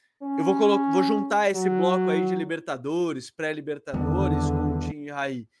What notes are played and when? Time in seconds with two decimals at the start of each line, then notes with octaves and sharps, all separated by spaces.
0.23 C#4
1.55 F#3
3.94 E2 D3 D#3 G3 B3